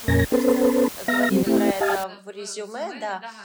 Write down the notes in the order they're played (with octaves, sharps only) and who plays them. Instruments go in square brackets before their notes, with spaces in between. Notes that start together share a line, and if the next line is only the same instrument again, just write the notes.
[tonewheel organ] F2 A#2 C#4 A#4 G#5 A#6
B3 C#4 A4 B4 C5
B3 E5 F5 A#5 A#6
F#3 G3 C4
A3 C4 E4 G4
G4 D#5 F5 G#5 A5